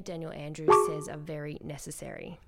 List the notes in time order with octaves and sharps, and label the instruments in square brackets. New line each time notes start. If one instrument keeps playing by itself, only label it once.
[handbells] F#4 G#4 A5 C#6 D6